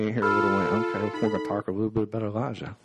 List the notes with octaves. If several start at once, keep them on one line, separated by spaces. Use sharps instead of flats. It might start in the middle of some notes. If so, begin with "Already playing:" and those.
F4 A4 B5 E6 F6
D#4 A4 B5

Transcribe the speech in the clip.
in here would have went, "Okay, we're going to talk a little bit about Elijah."